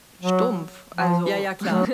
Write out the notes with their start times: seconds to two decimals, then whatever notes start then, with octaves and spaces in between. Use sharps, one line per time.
0.21 F#3
0.95 F3
1.69 F#3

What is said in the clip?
stumpf. Also ja, ja, klar.